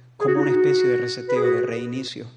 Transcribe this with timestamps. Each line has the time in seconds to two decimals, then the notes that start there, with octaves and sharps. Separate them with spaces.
0.21 G#4
0.28 F#4
0.35 D#4
0.42 F#4
1.29 B4
1.36 G#4
1.44 F#4